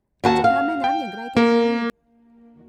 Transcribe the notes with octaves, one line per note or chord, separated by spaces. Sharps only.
D#2 F#4 A5
F5
G5
A#3 A#4